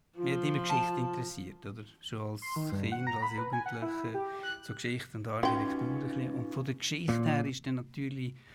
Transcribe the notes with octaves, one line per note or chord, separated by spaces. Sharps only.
F3 F4
A5
C6
D#3
G2
F#5
A#5
B5
B4
G#5
F#5
E4
G4
F#6
C#4 D#4 F4 F#4 B4 F#5 G5
A#2